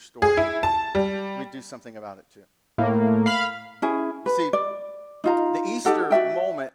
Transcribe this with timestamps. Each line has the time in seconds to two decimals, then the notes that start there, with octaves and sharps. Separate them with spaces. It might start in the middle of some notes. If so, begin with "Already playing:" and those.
0.22 G#4
0.37 E4
0.63 A5
0.95 G3
2.78 A2 A#3
3.26 F5 B5 F6
3.82 C#4 E4 G#4
4.26 B4
4.53 D5
5.24 D#4 F4 A#5
5.85 D#4 G4 A4 F#5
6.11 F#4 D5 E5 G5